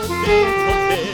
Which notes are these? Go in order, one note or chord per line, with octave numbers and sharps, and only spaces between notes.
F4
G#4
G4